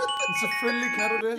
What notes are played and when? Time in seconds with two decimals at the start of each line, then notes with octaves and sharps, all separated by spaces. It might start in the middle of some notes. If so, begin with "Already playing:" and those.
Already playing: G#5 C#6 F#6
0.08 F#7
0.20 D#7
0.35 C#7
0.51 A#6
0.67 G#6
0.83 C#7
0.99 G#5 F#6 D#7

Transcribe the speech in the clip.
selvfølgelig kan du det.